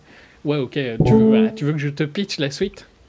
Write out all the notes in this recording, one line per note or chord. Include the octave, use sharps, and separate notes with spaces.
D3
B2
A3